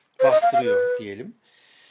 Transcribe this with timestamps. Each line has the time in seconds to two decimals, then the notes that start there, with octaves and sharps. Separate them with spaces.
0.20 C5
0.31 D#5
0.42 F5
0.53 F5
0.64 B4